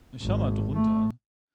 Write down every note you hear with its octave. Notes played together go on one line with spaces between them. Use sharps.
G#1
A3